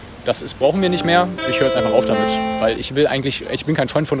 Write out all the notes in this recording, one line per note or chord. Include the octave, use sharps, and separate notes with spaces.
G2 G3
E4 C5
A3
C4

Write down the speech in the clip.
das ist, brauchen wir nicht mehr. Ich höre jetzt einfach auf damit, weil ich will eigentlich, ich bin kein Freund von